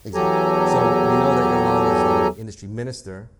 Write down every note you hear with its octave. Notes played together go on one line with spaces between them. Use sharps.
E2 F#3 G4 A4 G#5 A#5